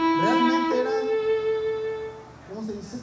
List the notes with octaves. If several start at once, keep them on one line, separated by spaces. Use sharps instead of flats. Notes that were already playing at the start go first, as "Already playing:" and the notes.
Already playing: E4
A4